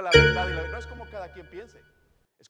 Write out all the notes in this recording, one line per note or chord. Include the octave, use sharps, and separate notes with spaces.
D2 A#4 F#6 G#6 D7